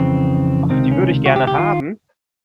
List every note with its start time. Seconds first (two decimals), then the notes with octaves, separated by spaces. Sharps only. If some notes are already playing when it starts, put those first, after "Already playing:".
Already playing: F2 C#3 E3 C4
0.70 C#2 C3 D#3 C4
0.92 C#4
1.26 F#4
1.36 G4
1.47 G4
1.58 D#3 F4